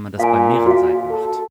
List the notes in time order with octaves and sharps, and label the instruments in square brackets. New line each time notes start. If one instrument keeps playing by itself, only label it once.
[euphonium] A#2 [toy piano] F5 G#5
[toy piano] F#4 F5
[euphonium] A4